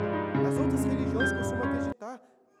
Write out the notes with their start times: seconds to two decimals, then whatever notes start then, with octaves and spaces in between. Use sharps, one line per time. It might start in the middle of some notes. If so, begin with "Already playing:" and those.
Already playing: G2 F3 G#3
0.13 D#4
0.34 C#3
0.56 F2
0.77 G#3
0.99 F2
1.20 G3 G6
1.41 G2
1.63 C#4